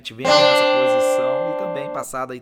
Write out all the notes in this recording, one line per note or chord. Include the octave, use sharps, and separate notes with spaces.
C4 D4